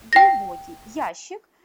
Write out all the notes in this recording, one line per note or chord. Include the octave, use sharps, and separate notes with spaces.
G5 A#6